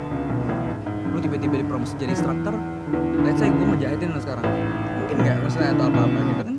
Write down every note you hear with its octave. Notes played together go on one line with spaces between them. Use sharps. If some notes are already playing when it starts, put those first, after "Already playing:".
Already playing: D2 B2 D3
C#2 C#3
B1 B2
A1 A2
G#2
G#2
F#2
G#2
D2 D3
F#3
E2 E3
D3
E2 E3
E3
D2 D3
D3
C#2 C#3
G#2
A1 A2
C#3
B1 B2
E3
D3
C#3
B1 B2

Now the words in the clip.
betul Lu tiba-tiba dipromosi jadi instructor, let's say gue ngejahitin lu sekarang. Mungkin nggak maksudnya atau apa-apa gitu Hmm.